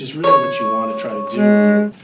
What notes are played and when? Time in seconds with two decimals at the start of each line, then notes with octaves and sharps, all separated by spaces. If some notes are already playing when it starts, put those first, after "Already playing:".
0.24 C#5
1.34 G#3